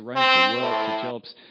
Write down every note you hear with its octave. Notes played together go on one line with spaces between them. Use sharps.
C4
A2